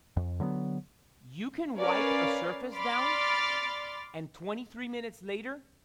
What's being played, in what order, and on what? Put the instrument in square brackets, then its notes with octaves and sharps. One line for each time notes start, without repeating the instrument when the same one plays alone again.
[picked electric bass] F2
D3 F#3 A#3 B3
[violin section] C#4 A#4 B4 D5 F5
D5 B5 C6 D6 F6 A6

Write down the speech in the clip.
you can wipe a surface down and 23 minutes later,